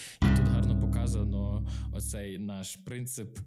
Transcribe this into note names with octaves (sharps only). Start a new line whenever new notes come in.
C2 G#2 C#3